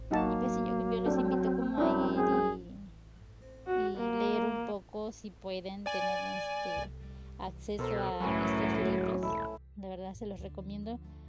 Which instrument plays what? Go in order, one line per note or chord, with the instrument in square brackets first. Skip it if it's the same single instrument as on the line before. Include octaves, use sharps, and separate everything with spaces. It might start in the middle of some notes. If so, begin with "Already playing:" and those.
[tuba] F#3 [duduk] A#3 [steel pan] D#4 F#4 A5
[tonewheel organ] C4 [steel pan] D4 A4
[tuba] F#2 [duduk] F#3 [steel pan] D4 E4
[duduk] G#4
[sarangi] F#4
A#3
[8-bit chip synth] D5 G#5
[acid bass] B2 [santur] A4 A#4 C5
[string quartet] F#2 A2 E3 [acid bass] F#3 [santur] C#4 B4
[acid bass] D1 [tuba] F#3
[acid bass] E1 [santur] A3 E4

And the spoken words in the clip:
y pues sí, yo, los invito como a ir y, leer un poco si pueden tener este acceso a estos libros. De verdad se los recomiendo.